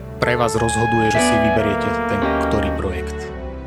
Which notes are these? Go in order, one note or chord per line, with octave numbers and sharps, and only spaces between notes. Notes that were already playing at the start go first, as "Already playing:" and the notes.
A4
G#5
B3 D5 E5
A#3
C#4 G4 D#5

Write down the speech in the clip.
pre vás rozhoduje, že si vyberiete ten ktorý projekt?